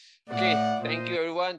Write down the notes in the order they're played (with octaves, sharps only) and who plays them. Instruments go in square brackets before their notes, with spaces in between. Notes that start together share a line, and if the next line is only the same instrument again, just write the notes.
[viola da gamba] A2 [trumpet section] D5 F#5
[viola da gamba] A#2 [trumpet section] C5 D#5